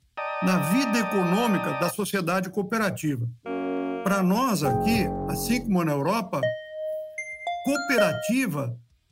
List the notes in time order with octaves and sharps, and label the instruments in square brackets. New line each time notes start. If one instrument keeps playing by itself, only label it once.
[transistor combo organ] D5 D#5 G5 A5 A#5 D#6
[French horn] F#2 [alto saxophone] A#3 [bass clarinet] C#4
[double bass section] F#1 [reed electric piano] G#4 G5
[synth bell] D#5
C7
F5
F6
D#5